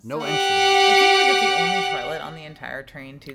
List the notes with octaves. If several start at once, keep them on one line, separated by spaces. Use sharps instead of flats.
G4 F#5